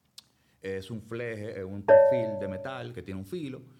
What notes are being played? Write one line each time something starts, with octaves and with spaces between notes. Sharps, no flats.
C#5 D5 E5 A5